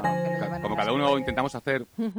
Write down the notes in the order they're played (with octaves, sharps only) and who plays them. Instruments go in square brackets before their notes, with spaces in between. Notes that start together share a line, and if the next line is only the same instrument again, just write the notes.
[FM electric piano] D3 F3 C5 G#5 A#6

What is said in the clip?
Claro, que lo ca- llevan como cada uno intentamos hacer,